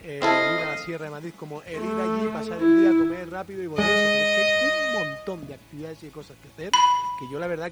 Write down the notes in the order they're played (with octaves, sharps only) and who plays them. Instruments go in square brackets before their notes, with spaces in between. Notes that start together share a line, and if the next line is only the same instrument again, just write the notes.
[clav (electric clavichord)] C4 E4 A4 [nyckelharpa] D#5 F5
[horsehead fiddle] A3
E4
[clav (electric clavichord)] G#3 [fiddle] D#5
[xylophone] B5